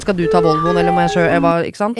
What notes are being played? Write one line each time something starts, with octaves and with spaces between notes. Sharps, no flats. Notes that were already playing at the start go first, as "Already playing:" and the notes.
A4
D6
G#4
G5
G#4
C#4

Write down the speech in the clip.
Skal du ta Volvoen, eller må jeg sjøl Ikke sant?